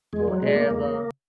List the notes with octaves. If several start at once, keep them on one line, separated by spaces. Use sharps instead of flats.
E2 G#3
F#3
B2 G#3
A#3
E2